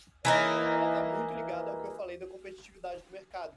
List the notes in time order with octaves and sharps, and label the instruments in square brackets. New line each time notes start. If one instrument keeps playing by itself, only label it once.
[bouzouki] E3 A#3 D#4